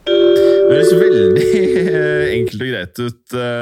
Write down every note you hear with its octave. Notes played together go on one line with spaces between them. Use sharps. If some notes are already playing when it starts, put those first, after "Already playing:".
F4 G4 D5
F#4 A4